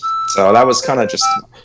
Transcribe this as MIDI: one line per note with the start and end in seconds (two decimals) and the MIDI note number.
0.03 0.41 88
0.46 0.78 85
0.80 0.89 72
0.94 1.15 72
1.20 1.34 79
1.20 1.34 88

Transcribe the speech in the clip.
So that was kind of just